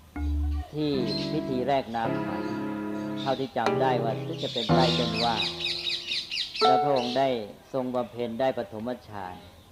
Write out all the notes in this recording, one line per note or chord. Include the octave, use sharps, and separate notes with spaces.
D2
D3 G3 C#4 E4 F#4
G#2 C#3 F3 E4
C3 E3 G3 D#4 G4 G#4 D5
E2 F4
A4 F#5